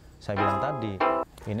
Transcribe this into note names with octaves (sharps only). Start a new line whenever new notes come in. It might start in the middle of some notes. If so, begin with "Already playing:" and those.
G3 C4 E4 G#4
E3 G3 C4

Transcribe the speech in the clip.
saya bilang tadi ini